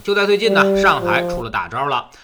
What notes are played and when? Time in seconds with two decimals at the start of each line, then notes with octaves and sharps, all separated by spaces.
0.45 G3
0.99 F3